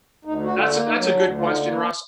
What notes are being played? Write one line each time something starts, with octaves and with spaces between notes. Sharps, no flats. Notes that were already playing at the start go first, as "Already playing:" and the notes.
D2 D#4
D3 F#4
F4
A#3
D#4
F#3
D2 D4
D3 F4
D#4
A#3
D4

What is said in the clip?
that's a, that's a good question, Russ.